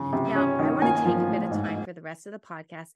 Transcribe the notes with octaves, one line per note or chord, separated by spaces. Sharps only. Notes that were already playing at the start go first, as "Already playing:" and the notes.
Already playing: C#3
C3
C#4
D#3
A#3 G#5
F3
A2
G#2